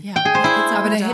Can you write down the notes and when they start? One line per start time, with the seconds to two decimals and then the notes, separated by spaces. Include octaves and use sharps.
0.16 G5
0.25 G#4
0.35 C5
0.44 E4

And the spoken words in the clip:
Ja, Pu- Pizza Aber da Punjabi.